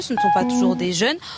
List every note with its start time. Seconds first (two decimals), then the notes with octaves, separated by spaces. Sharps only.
0.17 G#5
0.41 B3